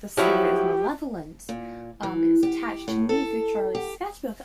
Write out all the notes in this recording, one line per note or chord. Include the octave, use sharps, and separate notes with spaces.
F3 F#3 E4 G4
A#2
E3
G4
A2
A4
G4